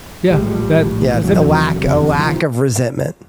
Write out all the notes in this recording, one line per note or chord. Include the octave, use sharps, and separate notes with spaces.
A#1 A2 G3
G#3
F3 G3
A#1 A2
F1 E2 C3 E3 F#3
F1 E2 C3
C3 D#3 F3